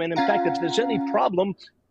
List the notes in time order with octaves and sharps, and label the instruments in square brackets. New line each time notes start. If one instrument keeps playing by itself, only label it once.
[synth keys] C#4 F4 F5 F#5 A#5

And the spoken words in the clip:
And in fact, if there's any problem,